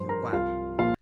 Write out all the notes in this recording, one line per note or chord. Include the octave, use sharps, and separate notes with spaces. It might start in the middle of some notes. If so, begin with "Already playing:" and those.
Already playing: G2 F3 C5 C6
A#4 A#5
C2 F4 F5
A#2 F3 F4 F5